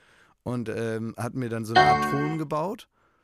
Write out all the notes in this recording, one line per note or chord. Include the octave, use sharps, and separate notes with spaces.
D2 F#4 G6 C7